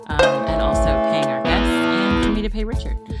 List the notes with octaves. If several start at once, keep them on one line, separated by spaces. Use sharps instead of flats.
C#3 E3 A3 C5 D#5
B3 E4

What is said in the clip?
Um, and also paying our guests and for me to pay Richard.